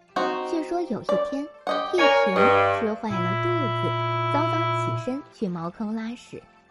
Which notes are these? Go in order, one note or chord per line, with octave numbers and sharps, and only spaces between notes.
C4 D#4 F#4
D5
G4 D#5 F#5
D4 A#4 C#5 G#5
G2 D#5
A#2 E4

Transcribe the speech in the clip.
却说有一天，叶婷吃坏了肚子，早早起身去茅坑拉屎，